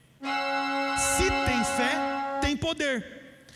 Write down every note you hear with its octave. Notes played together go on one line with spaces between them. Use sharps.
C#4 F#5 C6 E6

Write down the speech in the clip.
Se tem fé, tem poder.